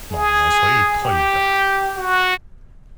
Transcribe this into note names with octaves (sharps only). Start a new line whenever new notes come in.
G#4
G4
F#4